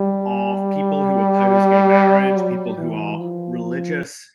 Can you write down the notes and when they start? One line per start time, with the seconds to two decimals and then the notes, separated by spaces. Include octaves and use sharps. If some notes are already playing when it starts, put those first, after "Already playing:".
Already playing: G3
2.36 F#3
2.78 E3
3.19 F3